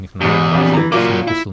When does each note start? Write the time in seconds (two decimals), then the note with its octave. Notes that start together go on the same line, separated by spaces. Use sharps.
0.21 A1 E2 G#2
0.54 A#1 F2 G4
0.73 E3 A#5
0.92 A#2 F#3 A#3 F4 D6
1.28 E4